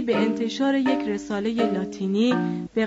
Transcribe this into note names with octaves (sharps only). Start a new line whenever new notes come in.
G#3 D4 G4 A#4
D4 G4 D5 F5
G#3 D4 G#4 D5 F5
F3 A#3 D4 F4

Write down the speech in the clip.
به انتشار یک رساله لاتینی به